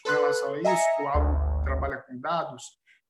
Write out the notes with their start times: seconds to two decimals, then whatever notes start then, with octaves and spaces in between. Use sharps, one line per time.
0.05 A4 B4 C6 F#6
0.65 D#5 E5 G#5 A#5 A#6 C#7
1.15 G#1 D2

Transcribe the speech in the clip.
com relação a isso, que o Álvaro trabalha com dados,